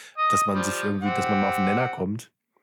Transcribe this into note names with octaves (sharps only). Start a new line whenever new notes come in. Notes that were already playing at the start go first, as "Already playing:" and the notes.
D#5 D#6
F3 G3
C4 G4 F#5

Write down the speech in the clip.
dass man sich irgendwie, dass man mal auf den Nenner kommt.